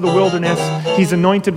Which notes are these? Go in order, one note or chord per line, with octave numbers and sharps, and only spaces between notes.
C#3 E3 G4 B5
G#3 F4 D#5
D2 C#3 B4 F#5 D6
D#3 F#3 E4 F#4 G4
E3 F3 A3 C#5
G#3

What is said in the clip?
the wilderness, he's anointed